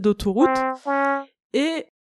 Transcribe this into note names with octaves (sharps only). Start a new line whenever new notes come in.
C4
C#4